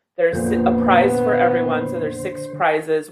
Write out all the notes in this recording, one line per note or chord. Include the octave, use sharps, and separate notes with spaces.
F2 A#2 D3 B3 C5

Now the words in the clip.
there's a prize for everyone. So there's six prizes.